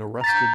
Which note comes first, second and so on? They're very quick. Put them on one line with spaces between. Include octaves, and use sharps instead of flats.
A#5 A6 B6 G6